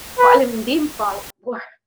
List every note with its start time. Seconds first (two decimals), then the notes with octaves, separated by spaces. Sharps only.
0.18 B4